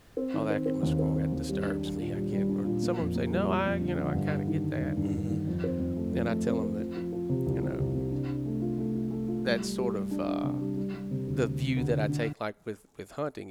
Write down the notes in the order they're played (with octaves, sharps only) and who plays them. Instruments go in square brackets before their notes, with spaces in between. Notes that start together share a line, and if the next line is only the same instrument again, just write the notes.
[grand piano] C4
D#3
C4
C4
D#2
C4
C4
D#2
G3
D4
G3
A#2
G3
G3
D4
A#2
A#3
F2
A#3
G3
G3
F2
D3
D3
G2
G3
D#3
G3
G2
G2
G2
D#3
F2
C4
F2
A3
F2
A3
C4
C4
F3
F3
F3
C3
C2
C3
C2
C3
D4
D4
A3
F4
A3
F4
A3
F4
G3
G3
G3
G3
D4
D4
C3
G3
G3
G3
C3
D2
C3
C3
D2
D2
D3